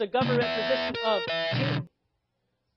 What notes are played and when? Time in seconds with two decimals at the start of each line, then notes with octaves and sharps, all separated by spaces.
0.21 C#3 A#3
0.42 B3 E5
0.95 A#4
1.28 B4 E5
1.51 B1 D3